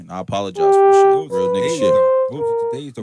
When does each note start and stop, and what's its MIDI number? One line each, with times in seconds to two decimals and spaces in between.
0.58 1.20 67
1.32 1.74 71
1.79 2.28 72
2.39 2.76 70